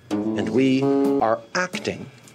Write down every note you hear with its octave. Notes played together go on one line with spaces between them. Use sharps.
G#2
A2
C#3